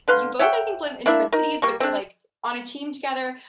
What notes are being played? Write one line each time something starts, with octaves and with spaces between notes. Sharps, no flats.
D3 B4 F5 C6
C#5 E5 F#5 G5
A#3 D4 E4 E5
D#4 A#4
G3 A#3 C#6
C4 D4